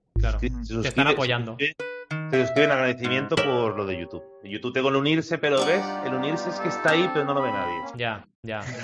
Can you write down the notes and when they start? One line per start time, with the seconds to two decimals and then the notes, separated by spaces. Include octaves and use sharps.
0.16 G#1
1.79 B4
2.11 D#3
2.33 E5
2.56 E5
3.04 G#2
3.37 G4 A#4 C#5 E5 F#7
5.57 G2 D#4 F4 G4 D5 F#5
6.15 B3
6.59 B3 A4
6.88 C4 D4
7.39 B5
7.81 A#3 C#4